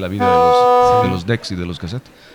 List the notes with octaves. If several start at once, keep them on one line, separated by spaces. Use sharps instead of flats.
B3